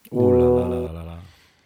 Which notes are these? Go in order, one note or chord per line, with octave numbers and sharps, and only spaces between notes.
B2